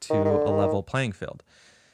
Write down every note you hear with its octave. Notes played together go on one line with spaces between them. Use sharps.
D#3
D#3
D3
D#3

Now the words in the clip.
to a level playing field.